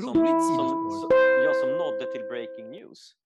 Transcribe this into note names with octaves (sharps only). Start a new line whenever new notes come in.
E4
C5